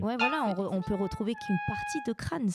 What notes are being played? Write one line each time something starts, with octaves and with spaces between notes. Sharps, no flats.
A5 D#6 F6
A4
G#5